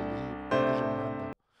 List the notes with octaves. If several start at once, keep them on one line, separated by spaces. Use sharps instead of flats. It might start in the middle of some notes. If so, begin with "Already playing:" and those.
Already playing: C2 C3 G3 D4 A4
C3 A3 D4 C5